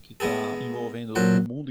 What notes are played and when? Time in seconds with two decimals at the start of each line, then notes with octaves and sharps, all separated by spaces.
0.20 G#3 B3 G#4 A4
1.15 A#2 F#3 A4 C5 F#5